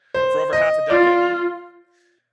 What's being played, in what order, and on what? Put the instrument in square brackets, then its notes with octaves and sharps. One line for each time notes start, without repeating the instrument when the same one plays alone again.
[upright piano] C5
D#5
[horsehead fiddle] F4 [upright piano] D5